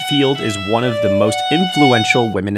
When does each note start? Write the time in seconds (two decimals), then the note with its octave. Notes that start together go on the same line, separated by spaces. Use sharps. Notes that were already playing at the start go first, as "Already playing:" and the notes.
Already playing: F#5
0.37 E5
0.81 D5
1.27 F#5
1.71 F#5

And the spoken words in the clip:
Field is one of the most influential women